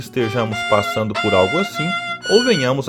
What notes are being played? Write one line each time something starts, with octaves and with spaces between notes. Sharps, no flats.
G4
F5
F5
F5
F#6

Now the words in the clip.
estejamos passando por algo assim ou venhamos